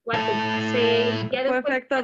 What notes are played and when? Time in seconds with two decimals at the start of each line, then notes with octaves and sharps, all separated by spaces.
0.13 A2 A4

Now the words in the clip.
cuarto C, y ya Fue efecto